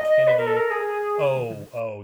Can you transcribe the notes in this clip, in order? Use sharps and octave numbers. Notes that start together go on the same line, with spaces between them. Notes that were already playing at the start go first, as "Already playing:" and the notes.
Already playing: D#5
B4
A#4
A4
A#4
G#4